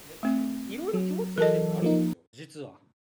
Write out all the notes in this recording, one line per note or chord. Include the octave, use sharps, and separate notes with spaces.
A3 C4
F#3
E3 F#3 A4 A#4 D#5
F3 A#3 D#4